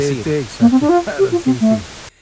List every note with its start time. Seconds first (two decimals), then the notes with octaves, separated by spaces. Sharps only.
0.61 A#3
0.71 C4
0.81 D4
0.89 F4
1.18 G4
1.31 F4
1.45 C4
1.60 A3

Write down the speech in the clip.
decir. Texas, claro, sí, sí.